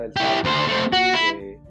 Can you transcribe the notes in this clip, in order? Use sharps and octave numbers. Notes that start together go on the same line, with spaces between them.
E4 G4
D2 C5
A3 C4
F#4
E4